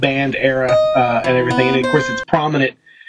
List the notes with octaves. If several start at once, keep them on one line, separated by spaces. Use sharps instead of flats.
D#5
E3
B3
C5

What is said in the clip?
band era, uh, and everything. And of course, it's prominent